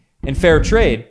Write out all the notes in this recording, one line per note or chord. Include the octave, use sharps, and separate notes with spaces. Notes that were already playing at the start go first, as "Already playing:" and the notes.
E4
F3
F#1
F#1
A3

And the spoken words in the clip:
and fair trade.